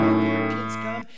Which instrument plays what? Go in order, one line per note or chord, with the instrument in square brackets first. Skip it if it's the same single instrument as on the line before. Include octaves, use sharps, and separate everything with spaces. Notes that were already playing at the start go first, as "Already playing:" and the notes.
Already playing: [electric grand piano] A2 [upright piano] D#3 F#3 A3 C#4 E4